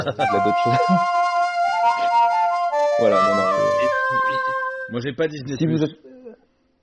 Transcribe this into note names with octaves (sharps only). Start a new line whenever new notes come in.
G5
F5 C6 D6
G5
A5
A#5
C6
A#5
A5
C6
D5 A5
F5
E5 D6
C6
D6
D5 C6
C5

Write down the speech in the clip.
il a d'autres choses. voilà. Non, non. mais, euh. Moi, j'ai pas Disney+. si vous êtes,